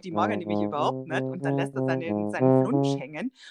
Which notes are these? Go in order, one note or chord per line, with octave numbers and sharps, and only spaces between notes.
G#2
G#2
C3
C3
C#3
C3
G#2
C3
C#3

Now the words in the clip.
Die mag er nämlich überhaupt nicht. Und dann lässt er seinen, seinen Flunsch hängen.